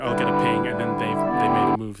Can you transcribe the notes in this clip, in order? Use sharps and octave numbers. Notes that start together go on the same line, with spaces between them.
D3 G3 E4 B4
D3 G3 E4
E5
D3 B3 E4 D5
G4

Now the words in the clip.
I'll get a ping, and then they've they made a move.